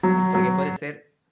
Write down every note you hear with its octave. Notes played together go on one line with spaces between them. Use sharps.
F#3
F#3